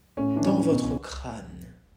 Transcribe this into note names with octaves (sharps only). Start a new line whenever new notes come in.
A2 C#4
E3 D4
C#4
E3
B2